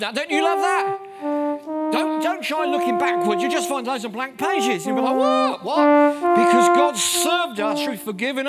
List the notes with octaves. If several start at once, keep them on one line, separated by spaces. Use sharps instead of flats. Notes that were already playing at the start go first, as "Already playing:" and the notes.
G4
D4
D#4
F4
G4
C4
D4
F4
F4
D4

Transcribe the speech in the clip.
that. Don't you love that? Don't, don't try looking backwards. You'll just find loads of blank pages. You'll be like, what? What? Because God served us through forgiving